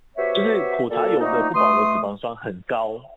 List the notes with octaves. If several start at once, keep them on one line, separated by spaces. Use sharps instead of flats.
B3 F#4 G4 C5 C#5 E5
A#2 G3 A#3 F#4 A4
F3 G3 A3 A#3 D#4
B2 A3 C6 D#6